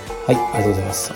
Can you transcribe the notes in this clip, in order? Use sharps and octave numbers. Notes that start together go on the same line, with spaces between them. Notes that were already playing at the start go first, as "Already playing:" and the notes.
A#4 G5 A5
F4 F#5 G#5
A#4 F5 G5
C#5